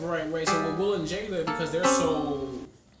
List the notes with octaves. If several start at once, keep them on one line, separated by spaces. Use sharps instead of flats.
G3 G4 G#4 D5 E5 F#5
A#3 A4
C4 C#4 G4 A4 B5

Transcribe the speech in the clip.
right, right. So with Will and Jada, because they're so